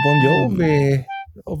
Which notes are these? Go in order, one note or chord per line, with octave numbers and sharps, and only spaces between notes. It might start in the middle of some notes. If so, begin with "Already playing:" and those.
Already playing: A5
G#5
A5
G5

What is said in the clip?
Bon Jovi. Och